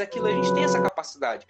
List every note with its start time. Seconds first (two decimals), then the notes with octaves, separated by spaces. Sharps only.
0.13 F2 C#3 F#3 B4